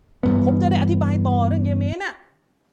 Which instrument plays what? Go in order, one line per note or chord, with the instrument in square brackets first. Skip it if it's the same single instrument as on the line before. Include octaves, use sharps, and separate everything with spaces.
[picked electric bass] E2 G2 B3